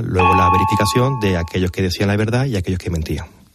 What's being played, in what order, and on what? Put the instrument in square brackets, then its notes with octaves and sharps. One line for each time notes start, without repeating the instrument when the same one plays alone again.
[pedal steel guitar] G#5 A5 C#6